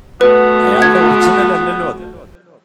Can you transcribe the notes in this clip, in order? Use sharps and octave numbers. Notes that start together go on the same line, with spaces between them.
A3 B3 F#4 B4
G#6